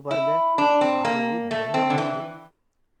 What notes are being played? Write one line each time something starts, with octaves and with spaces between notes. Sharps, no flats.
E4
D4
C4
A#3
A3
C4
D3
E3